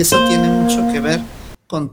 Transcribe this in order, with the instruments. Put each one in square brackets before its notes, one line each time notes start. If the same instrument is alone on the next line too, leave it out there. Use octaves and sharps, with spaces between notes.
[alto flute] A#3 [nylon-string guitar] C5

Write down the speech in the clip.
eso tiene mucho que ver con